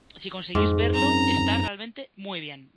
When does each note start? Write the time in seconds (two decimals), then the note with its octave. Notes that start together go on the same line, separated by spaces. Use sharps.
0.55 F2 G#2
0.94 F#2 C4 A#5